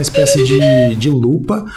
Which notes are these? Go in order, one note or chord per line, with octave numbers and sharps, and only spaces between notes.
C#5
C#5
G4
G4
D#5